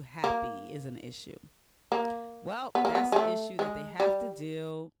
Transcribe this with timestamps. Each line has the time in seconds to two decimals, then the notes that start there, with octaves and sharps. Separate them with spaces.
0.24 A#3
1.92 A#3
2.75 B3
2.85 A#3
2.95 B3
3.12 G#3
3.16 A3
3.59 G#3
4.00 G3